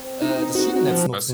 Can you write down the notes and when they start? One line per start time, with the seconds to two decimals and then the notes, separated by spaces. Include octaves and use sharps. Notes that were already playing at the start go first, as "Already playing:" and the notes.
Already playing: C4
0.22 D#4
0.55 F#4
0.88 F3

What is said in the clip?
äh, das Schienennetz nutzen